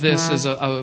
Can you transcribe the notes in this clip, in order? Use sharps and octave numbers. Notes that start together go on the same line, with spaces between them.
E3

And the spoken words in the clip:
this is a, a